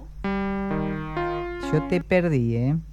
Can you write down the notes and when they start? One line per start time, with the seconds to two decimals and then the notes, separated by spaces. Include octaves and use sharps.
0.24 G3
0.71 D#3
1.17 F4
1.63 C#4